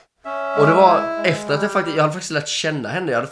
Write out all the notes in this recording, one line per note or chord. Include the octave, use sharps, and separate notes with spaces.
C#4 E5
G#3
E4
G#3
G3
G3